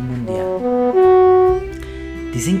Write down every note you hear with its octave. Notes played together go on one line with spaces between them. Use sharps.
F#3
B3
F#4